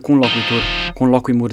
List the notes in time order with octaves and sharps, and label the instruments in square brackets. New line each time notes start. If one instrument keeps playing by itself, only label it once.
[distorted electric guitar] F3 D#4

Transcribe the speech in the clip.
cum loquitur cum loquimur